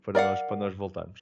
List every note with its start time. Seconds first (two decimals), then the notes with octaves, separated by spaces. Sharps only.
0.15 A#4 D5 F5 F#5